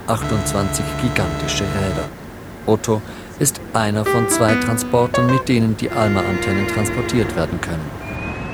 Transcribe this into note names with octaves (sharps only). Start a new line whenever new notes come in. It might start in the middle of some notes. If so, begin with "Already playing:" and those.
C#2 D3 E5
G4
E4
B3
C#5
C5
A#3 F4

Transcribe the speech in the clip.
28 gigantische Räder. Otto ist einer von zwei Transportern, mit denen die Alma-Antennen transportiert werden können.